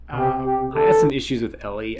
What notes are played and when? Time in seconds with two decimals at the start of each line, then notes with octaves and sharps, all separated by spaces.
0.13 B2
0.18 C3 G4
0.46 G4
0.75 D3 A4
0.89 E3